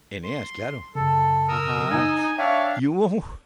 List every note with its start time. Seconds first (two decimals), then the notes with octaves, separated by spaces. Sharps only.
0.24 C6
0.95 F#2 C#3 A4
1.49 A#4 D#6 E6
1.91 D#4 G#5
2.38 D4 C#5 E5 F5 G5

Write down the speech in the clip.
Eneas, claro. Ajá. Eneas. Y hubo,